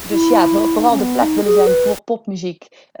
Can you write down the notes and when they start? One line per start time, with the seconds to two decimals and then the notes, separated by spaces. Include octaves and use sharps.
0.10 E4
0.77 D#4
0.91 C#4
0.99 B3
1.22 D#4
1.44 G#4
1.67 B4